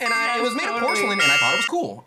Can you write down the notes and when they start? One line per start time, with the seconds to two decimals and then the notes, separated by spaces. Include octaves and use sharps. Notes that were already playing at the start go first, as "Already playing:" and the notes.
0.06 D6 C7
0.88 C#7
1.20 F6 A#6 C7 E7 F7 G7